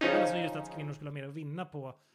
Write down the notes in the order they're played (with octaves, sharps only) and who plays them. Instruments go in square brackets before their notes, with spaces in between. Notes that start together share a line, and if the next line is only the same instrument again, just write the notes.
[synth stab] C#3 F3 C#4 D#4